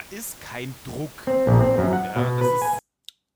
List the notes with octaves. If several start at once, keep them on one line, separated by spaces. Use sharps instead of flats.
C4
A#1
C4
F#2
F#5
B2
B4
G#5